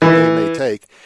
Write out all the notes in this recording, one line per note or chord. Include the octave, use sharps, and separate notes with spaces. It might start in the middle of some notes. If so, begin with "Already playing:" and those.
E3